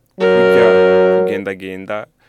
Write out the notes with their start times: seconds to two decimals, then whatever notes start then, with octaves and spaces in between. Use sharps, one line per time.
0.20 F#3 A#4